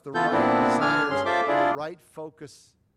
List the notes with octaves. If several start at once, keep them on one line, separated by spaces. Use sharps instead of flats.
E3 B3 F4 A4 G6
A#2 B3 C4 D4 E4
D3 D4 G#5 F6
G2 C#4 G#4 C6
F4 A4 C5 E5 D6
D4 E4 F4 G#4 D5